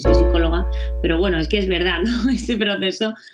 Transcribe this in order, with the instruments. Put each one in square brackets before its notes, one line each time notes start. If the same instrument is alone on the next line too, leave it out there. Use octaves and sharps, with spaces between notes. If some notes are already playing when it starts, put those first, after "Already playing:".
[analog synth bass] A#1 [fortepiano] F4 A4 C#5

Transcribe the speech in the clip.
soy psicóloga, pero bueno, es que es verdad, ¿no? Ese proceso